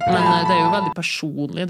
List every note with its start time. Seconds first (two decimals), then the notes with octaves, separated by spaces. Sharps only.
0.01 F5
0.06 A2 F#3 A3 F#5
0.19 B5
0.26 A5
0.45 B5
0.65 A5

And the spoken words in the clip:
Men Ja. øh, det er jo veldig personlig.